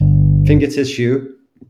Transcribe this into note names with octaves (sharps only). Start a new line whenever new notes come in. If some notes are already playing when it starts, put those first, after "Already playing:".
Already playing: G1 G2 D3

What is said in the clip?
Finn gets his shoe.